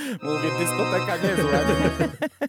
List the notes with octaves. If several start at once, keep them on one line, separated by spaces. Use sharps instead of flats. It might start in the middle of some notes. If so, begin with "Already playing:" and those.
B2 D#4 C5 D#6 E6
D#2 E3 C#4 C#5 D#5 G6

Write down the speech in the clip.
Mówię, dyskoteka niezła. Nie?